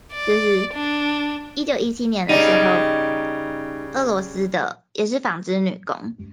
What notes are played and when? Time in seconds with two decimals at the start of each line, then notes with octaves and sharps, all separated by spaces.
0.13 D5
0.74 D4
2.29 C#3 G3 D#4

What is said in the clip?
就是一九一七年的时候，俄罗斯的也是纺织女工，